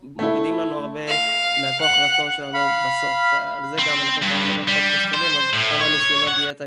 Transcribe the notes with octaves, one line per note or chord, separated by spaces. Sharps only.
A3 E4
F5
F#5
F5 B5
C4
G2
G3
C5
A2
C#5
F#5